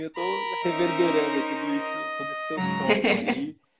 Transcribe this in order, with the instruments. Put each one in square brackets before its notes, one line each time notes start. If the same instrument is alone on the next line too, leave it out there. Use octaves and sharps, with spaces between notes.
[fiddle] A#4 [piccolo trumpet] B5
[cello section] C#4 D#4 C5 [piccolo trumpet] E5
[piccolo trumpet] D#5
[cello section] G#2 C#3 F#3 [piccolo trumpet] A#5